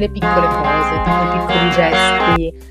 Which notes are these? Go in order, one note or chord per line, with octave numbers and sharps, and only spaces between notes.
F3 G#3
G#3 C4
F3 G#3
F#3 A#3
F#3 A#3
G#3 C4